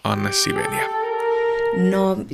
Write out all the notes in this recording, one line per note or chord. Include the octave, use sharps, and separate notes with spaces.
G4
A4
A#4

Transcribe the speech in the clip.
Anne Siveniä. No